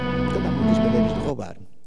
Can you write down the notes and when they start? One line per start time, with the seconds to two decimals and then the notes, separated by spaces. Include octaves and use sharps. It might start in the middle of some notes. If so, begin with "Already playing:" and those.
Already playing: D#2 C#3 F#3 A#3 B3
0.58 G#1 F#2 C#3 F3 A3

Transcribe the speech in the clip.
Portanto, há muitas maneiras de roubar.